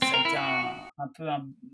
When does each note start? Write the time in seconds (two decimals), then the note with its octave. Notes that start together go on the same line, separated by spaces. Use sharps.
0.02 C4
0.14 A#4
0.25 E4
0.37 F#4